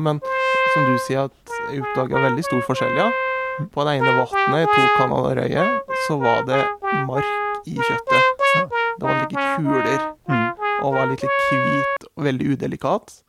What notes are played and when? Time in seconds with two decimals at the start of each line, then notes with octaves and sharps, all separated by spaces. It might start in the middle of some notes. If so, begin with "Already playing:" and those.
0.23 C5
1.49 A#4
1.80 G#4
2.12 A#4
2.43 C#5
2.75 C5
4.00 A#4
4.32 G4
4.63 G#4
5.57 C#5
5.89 C5
6.20 A#4
6.51 G#4
6.83 G4
7.14 G#4
7.77 A#4
8.08 C5
8.40 C#5
8.71 A#4
9.03 D#4
9.34 C#4
9.66 D#4
10.28 F4
10.60 G#4
10.91 A#4
11.23 C#5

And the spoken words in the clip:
Men som du sier, at jeg oppdaga veldig stor forskjell, ja. Mm. På det ene vannet jeg tok Canadarøye, så var det mark i kjøttet. Ja. Det var like kuler, Mm. og var litt like hvit og veldig udelikat.